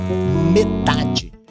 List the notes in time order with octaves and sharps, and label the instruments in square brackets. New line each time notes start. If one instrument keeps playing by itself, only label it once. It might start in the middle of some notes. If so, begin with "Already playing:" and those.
Already playing: [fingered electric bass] F#2
[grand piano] F#3
E4
A3
B2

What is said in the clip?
Metade